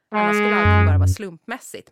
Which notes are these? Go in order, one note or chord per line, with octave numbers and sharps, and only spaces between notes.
G#3
F#2